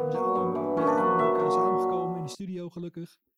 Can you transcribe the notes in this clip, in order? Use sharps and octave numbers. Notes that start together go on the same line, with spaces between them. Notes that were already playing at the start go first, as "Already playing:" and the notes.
Already playing: A#2 B3
F#3
G2
E3
A#2 C#4
D4
F#3 B4
A#2 E5
F#3